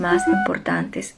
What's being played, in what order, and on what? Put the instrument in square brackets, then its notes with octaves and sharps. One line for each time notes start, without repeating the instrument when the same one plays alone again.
[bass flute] F4 [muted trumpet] F#5
[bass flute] E4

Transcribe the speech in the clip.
más importantes